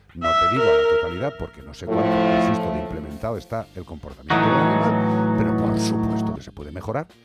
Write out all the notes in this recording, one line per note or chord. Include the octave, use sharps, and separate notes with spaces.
E5
A#4
A2 F3 A3
A2 E3 F#3 D#4 F#4